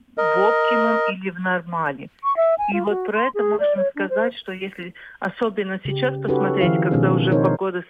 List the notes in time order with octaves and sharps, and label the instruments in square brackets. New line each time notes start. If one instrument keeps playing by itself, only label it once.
[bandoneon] A#4 D#5
[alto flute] C#6
E5
G#5
F4
F#4
C6
G#4
D5
C#5
D4
C5
[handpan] C#3 G4
C#4 D#4 F#4 G4 A4 B4
D#3 F3 E4 F5
B2 D#3 G#3 C4 D4 G#4
C4 D#4 A#4 C5 C#5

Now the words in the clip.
в оптимум или в нормале. И вот про это можно сказать, что если особенно сейчас посмотреть, когда уже погода